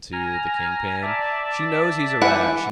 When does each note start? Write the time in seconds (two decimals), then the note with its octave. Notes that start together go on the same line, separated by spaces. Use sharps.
0.13 G#5 A#5 F6
1.02 D5 E5 A5
2.22 E3 E4 F#5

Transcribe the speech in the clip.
to the kingpin. She knows he's a rat. She